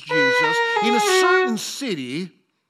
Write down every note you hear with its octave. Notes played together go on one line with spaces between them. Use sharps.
B4
A#4
G#4
F#4